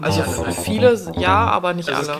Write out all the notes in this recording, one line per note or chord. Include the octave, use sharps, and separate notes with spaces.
G2
F#2
F2
E2
F2
F2
F#2
G#2
E2
F2
F#2